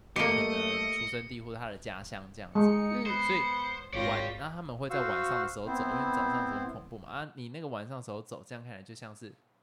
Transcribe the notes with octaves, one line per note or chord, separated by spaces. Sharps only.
A3 A#3 G4 D#5 C#7
G#3 D#4 C#7
B3 C5
G#1 F4 G4 C#5 D5 A#6
F#4 C5 F5 C#6 E6
B3 C4 E4 C5